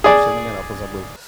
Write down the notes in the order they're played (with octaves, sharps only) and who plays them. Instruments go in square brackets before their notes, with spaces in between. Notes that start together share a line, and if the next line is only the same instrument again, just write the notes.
[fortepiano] G#4 D5